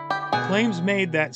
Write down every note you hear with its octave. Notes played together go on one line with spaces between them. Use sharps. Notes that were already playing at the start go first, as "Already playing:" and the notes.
Already playing: D3 E4
G4
B2 G#4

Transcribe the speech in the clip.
Claims made that